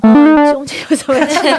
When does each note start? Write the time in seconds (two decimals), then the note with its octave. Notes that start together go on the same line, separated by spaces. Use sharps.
0.04 A3
0.15 D4
0.26 D#4
0.37 D4